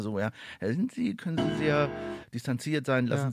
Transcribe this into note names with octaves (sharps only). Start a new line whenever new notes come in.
C#2 A#2 D#3 E5 F#7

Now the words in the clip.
so, ja, sind sie, können sie sehr distanziert sein, lassen Ja.